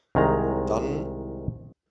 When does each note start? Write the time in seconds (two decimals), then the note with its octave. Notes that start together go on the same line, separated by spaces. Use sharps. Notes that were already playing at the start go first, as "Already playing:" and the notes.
0.15 C2 D#3 G#3 A#5